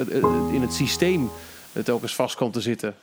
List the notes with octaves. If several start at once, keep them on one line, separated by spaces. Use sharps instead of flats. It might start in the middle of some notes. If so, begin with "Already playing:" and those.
E2 G#4 C6